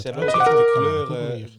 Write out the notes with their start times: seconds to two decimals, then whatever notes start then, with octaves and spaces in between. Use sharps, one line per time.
0.22 B4
0.28 D#5
0.34 D6
0.40 F#5
0.46 A#4